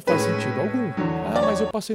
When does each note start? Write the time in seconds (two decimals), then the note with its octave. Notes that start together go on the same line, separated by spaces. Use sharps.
0.07 A2 G#3 C#4 B4
0.97 E2 D3 F#3
1.36 D5
1.42 C#5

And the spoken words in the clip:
faz sentido algum. Ah, mas eu passei